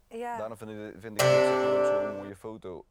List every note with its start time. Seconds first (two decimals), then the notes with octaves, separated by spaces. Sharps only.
1.19 C3 D4 A4